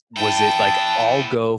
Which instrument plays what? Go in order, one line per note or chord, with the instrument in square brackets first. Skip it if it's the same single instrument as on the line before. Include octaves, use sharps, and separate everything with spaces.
[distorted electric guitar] B3 E4 [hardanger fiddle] G5 [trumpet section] A5